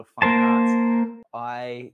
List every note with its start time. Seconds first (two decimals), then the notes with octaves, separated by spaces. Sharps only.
0.22 A#3 A#4 C5 A5